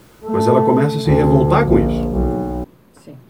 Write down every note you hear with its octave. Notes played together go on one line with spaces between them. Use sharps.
A3
D2
A#1
B1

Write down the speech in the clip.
mas ela começa a se revoltar com isso. Sim.